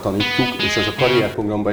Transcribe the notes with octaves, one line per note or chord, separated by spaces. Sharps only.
B3
G#3
C#3